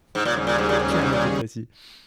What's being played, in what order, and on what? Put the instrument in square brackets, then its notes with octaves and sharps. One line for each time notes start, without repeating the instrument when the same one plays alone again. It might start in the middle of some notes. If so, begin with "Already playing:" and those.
[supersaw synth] D#2 C#3 G3 C#4 G#4 [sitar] G#2
[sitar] A#2
G#2
A#2
G#2
A#2
G#2
A#2
G#2
A#2